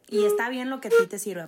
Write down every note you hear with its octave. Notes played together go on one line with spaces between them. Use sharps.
G#4
A#4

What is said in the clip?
Y está bien lo que a ti te sirva.